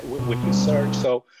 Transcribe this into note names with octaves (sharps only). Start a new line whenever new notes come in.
B2
G3
B2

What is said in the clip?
when you search? So,